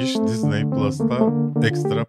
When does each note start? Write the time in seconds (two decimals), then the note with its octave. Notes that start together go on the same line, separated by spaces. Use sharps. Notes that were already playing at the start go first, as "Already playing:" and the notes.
Already playing: C4
0.15 A3
0.43 D3
0.71 E2 C4
1.00 A3 A#3
1.21 A3
1.27 D3 A#3
1.56 D3 A#3
1.71 F4
1.84 A3 G4